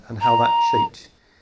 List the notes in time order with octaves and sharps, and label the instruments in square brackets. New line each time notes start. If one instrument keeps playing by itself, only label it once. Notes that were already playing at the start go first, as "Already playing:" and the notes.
[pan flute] A#5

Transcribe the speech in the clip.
and how that shaped